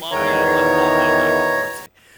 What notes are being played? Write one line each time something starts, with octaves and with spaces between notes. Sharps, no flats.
E2 B2 D#3 C#5 A#5